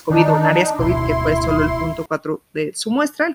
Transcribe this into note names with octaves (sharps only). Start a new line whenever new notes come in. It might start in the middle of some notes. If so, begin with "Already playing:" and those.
D#3 D4 D#4
D1 G#1 B2 E4 C6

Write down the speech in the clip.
COVID o en áreas COVID, que fue solo el punto 4 de su muestra, el